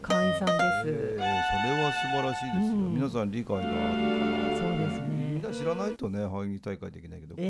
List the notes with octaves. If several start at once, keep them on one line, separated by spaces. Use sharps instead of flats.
D#5
D#5
F5
F#5 A5
G3 A3 D4 F#4 A4 F5
A#3 B4